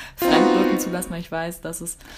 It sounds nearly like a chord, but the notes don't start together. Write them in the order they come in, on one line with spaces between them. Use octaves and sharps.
F4 C4 D#4 B3 F#4